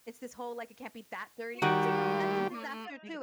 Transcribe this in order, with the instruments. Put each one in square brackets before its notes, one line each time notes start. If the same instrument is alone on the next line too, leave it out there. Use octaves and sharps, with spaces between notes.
[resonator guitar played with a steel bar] D#3 F#4 [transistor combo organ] G3